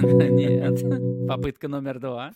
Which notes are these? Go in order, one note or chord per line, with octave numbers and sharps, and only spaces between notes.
B2 F#3 C#4 F#4 B4